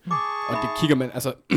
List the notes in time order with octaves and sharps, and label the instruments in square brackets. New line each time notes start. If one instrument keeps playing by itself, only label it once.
[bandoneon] G#4 A5 C#6 [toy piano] D6
[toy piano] D#4 E5 B5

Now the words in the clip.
Mm. Og det kigger man, altså